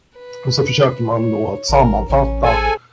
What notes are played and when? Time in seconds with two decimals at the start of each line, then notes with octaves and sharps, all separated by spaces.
0.16 B4
1.14 C#5
1.69 A1 A#4
2.09 A1 C#4
2.44 G#4 A4 C5 G#5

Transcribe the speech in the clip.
Och så försöker man då att sammanfatta